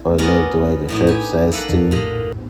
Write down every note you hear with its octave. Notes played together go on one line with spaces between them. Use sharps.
B3 C#4 F#4 A#4 D5 D#5
A2 B3 D#4
G4 G#5
A#3 A4 B4 F#5
A#2 D3 D#5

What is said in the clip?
or live the way the church says to